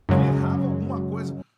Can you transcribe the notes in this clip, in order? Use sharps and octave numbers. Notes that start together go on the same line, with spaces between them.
F#2 C#3 F#3 G#3